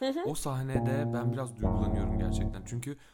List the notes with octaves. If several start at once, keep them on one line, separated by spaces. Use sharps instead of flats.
A#2
D1 F#2 A2